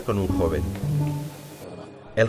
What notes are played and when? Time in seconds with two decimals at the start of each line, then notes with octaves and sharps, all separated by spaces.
0.12 G2
0.29 G2 C#4
0.47 G2
0.65 G2
0.83 D3
1.01 D4